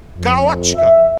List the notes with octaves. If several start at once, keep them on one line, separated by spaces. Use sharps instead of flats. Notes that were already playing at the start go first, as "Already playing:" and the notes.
F2
E5